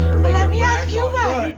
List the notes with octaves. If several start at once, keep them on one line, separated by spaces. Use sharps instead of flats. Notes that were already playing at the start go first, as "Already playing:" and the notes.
Already playing: E2
E2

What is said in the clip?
They're But making let me racks ask you off guys.